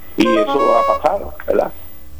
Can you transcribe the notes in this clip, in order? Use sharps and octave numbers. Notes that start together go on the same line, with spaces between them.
C5
D#5
C#4
C#5